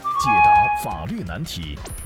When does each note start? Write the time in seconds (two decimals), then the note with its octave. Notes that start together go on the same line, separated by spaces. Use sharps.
0.04 D6
0.15 C#6
0.26 G#5